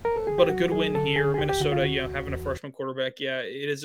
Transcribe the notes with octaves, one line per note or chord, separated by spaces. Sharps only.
A#4
A4
G#4
G4
F#3 F#4
F#3 G#4
D3 A4
D3 G#4
G#4
D2 G4
G4
D3 F#4
F4
D2 F#4
D2
E2